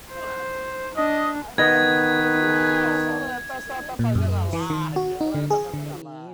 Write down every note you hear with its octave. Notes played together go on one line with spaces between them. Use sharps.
C5
D4 D#5
D#3 B3 B4 D#5 G#6
A#2
F#2
E3
D#3
F#4
D#4
D3
G#4
D3